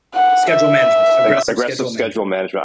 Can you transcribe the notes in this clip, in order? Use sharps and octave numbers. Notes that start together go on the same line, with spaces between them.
F#5
E5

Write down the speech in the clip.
Schedule management. Aggressive, aggressive schedule, schedule management.